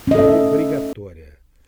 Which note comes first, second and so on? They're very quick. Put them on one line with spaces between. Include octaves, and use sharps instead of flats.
C#4 D#5 A4 E5